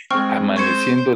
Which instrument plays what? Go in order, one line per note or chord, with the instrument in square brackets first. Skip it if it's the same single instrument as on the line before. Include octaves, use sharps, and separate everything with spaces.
[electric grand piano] G#3 C4 [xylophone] G5 C#6 F6
[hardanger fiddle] C5 [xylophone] C#6 G#6 C#7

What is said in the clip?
amaneciendo,